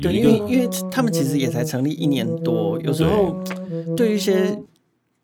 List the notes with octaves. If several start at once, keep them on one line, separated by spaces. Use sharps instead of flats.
G#3
A3
G#3
F#3
D#3
E3
D#3
E3
D#3
E3
F#3
E3
E3
D#3
E3
F#3
E3
E3
F#3
F#3
G#3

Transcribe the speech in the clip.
对，因为因为他们其实也才成立一年多，有时候对于一些